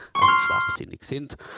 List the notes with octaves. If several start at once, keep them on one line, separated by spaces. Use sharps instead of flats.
C#6
C6
F6